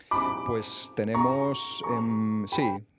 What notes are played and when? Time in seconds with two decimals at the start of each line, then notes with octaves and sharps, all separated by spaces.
0.11 B5 D6
1.14 A#5 C#6
1.83 A#5 C#6
2.52 G5 B5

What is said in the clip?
Pues tenemos, em, sí,